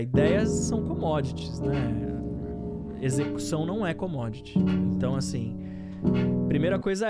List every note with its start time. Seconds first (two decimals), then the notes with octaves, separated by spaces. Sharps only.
0.14 F#1 E2 C#3 F#3
1.61 C#2 C#3 G#3 D4
3.09 G#2 G#3 D4
4.56 F#2 D3 F#3
6.02 E2 B2 F#3